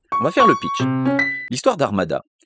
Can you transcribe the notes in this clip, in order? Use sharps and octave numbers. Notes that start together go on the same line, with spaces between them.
C#6
C#6
C3
C#4
B6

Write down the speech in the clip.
on va faire le pitch. L'histoire d'Armada,